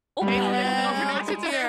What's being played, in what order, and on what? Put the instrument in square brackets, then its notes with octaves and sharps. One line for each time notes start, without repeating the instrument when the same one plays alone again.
[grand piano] G3 [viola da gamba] B3
[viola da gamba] G#3